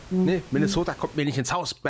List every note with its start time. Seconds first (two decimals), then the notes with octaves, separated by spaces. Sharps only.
0.12 F#3
0.56 G3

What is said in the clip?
ne, Minnesota kommt mir nicht ins Haus,